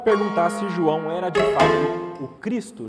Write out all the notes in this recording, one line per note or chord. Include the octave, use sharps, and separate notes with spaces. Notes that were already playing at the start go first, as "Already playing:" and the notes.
G#3 A#4 C#6
G#4 C#5 E5
F3 C4 E4 A4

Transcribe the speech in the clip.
perguntar se João era de fato o Cristo.